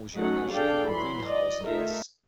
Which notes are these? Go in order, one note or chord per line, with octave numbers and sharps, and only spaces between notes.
F#3 A3 C#4 D#4 F#5
D4 G#4 A4 D5 F5 G5
E3 F#3 B5 C6
D5 D#5
A3 D#4 F4 A4 A#4 E5